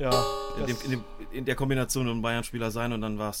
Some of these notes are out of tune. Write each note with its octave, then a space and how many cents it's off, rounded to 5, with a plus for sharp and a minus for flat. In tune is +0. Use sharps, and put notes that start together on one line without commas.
D4 -5 G#4 -40 C#5 +15